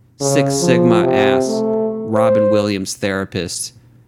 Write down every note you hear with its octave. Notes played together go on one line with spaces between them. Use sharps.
C#3
F3
C3
A3
C5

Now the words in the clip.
Six Sigma ass Robin Williams therapist